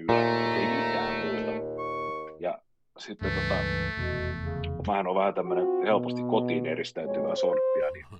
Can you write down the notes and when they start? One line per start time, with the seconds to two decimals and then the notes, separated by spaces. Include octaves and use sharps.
0.09 D#2 A#2 A3 A#5
1.78 C#6
3.22 C#2 G2 E3 A3
3.97 F1 E2 B2
4.42 C#3
5.46 C4 F4 F#4
5.91 B2
7.05 F2 B2 G#3 C#5
7.38 C5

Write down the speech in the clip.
yö, mutta Mm. ei mitään muuta. Ja sitten tota, kun mähän on vähän tämmöinen helposti kotiin eristäytyvää sorttia, niin